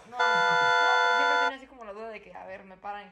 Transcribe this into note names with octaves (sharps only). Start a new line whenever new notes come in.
B4 F5 A5